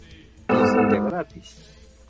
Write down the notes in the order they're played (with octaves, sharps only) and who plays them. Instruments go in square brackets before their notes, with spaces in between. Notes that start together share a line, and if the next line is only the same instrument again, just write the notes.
[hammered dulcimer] G#2 G3 [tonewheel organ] B3 A4